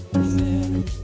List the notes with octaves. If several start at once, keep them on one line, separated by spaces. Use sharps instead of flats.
G2 F#3 C#4